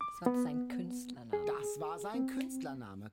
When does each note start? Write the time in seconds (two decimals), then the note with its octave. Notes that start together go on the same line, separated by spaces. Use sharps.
0.01 D6
0.26 B3
1.33 G#4
2.14 C4